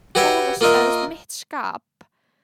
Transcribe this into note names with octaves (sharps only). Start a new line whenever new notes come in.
F#4 G4 B4 C#5 E5 G5
A#3 F4 A#4 D#5 E5